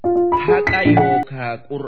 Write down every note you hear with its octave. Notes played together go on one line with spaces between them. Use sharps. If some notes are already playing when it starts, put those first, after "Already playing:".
F4
F4
B5
G#4
B6
A#1
F#5